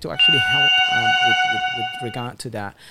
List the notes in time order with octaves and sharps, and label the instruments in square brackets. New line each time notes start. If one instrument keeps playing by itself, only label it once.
[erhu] F#5 [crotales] F7